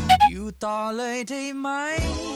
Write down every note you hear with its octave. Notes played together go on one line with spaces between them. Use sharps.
F#5
G#5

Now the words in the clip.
อยู่ต่อเลยได้ไหม